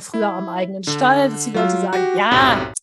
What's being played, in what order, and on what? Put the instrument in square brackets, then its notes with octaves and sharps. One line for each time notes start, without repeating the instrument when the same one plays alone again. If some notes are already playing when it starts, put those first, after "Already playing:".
[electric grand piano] E4
D3
F#3 F4 E6
F#4 G4
B1 F#2 A2 C3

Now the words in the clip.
früher am eigenen Stall, dass die Leute sagen, ja,